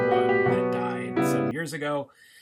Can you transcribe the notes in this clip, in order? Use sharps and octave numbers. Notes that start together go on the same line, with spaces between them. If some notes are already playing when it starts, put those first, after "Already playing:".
Already playing: B2 G3 B3 G4 B4
F#4
G4
B2 F#3 B3 F#4
C#3 G3 B3 E4